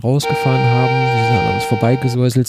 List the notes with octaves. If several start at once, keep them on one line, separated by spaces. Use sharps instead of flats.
A#4 G5